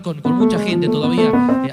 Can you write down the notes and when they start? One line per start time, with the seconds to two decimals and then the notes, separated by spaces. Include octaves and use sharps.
0.25 B3
0.40 A3
0.56 G#3
0.72 F3
0.87 A3
1.03 B3
1.18 A3
1.33 B3
1.49 C4